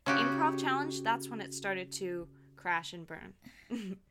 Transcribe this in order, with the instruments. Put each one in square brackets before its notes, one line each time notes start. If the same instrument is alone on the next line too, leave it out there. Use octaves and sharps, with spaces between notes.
[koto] C#3 F#4 G4